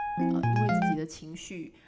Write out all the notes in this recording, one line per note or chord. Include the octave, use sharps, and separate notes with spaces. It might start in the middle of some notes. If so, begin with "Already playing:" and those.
Already playing: G#5
F3 C4 E4
A#2 G#5
G#5
F3 G#3 F5
G5